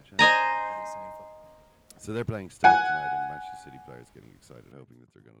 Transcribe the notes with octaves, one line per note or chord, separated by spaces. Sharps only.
C5 D#5 G#5 A#5
F#5 G#5